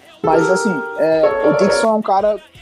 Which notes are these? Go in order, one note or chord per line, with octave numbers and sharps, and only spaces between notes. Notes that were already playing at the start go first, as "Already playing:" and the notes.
A4
G4 A#4
A4 C#5
A#4 D5
D5
C#5
A#4 D5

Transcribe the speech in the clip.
Mas, assim, é, o Dixon é um cara,